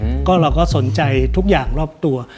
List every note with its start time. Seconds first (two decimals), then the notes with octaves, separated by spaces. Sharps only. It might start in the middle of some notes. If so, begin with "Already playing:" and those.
0.03 C#2
0.37 D3
0.50 G#1
0.71 G#2
1.03 A2
1.18 A#1
1.37 G#1
1.66 D1